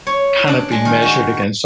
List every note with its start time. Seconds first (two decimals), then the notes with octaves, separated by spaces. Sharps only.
0.07 C#5
0.47 D4
0.71 G#3
0.85 D#3
1.02 F#4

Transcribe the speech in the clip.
cannot be measured against